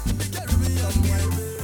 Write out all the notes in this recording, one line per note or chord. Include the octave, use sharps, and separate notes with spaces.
G2
F2
F2